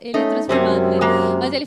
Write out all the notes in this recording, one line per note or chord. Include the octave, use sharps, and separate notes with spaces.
A3 C#4 D#4
F#2 C3 G3 C4 C#4
G#3 A#3